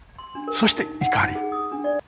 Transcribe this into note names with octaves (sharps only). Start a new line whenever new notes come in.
C6
D4
A#4
A5
D#4
F#5
D#4
G#4
D#6
D4
D5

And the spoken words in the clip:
そして怒り。